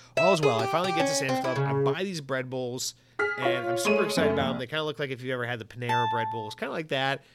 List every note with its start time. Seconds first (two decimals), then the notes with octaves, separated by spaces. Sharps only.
0.17 E5
0.43 G#4
0.59 G4
0.84 G4
1.00 C#4
1.29 C4
1.44 E4
1.56 C#3
3.19 G#4 F6 B6
3.42 F4 C#5
3.85 G#3 A3 C#5 D#7
4.17 F#2 A3
4.39 A#1
5.89 A5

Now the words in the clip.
all is well. I finally get to Sam's Club. I buy these bread bowls and I'm super excited about them. They kind of look like if you ever had the Panera bread bowls, kind of like that.